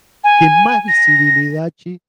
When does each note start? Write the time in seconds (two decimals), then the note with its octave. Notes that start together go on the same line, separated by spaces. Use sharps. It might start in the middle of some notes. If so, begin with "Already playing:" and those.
0.24 G#5
0.88 A#6